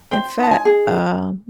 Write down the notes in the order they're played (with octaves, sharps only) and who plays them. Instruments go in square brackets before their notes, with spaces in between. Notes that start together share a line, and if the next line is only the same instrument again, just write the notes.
[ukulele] C5 [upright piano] G5
[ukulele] D#4 [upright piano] A5
[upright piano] G#5
[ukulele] G#4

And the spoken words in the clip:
In fact, um,